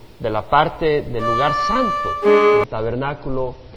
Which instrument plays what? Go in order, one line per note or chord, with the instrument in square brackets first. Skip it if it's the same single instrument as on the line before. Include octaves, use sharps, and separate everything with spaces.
[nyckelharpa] D5
[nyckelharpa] G#3 D4 [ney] G#4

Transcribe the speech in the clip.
de la parte del lugar santo del tabernáculo